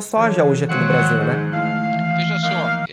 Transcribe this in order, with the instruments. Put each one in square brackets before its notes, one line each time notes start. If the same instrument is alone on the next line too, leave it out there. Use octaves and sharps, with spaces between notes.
[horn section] D3 F#3 [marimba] E3
[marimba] D#3 F3 G#3 [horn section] F#3 C4 F#5
[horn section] G#2
[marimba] A3 E4 [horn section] F5
[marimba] E3
[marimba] F3 F#6 [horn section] A#3 D#4 F5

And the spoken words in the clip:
soja hoje aqui no Brasil, né? Veja só,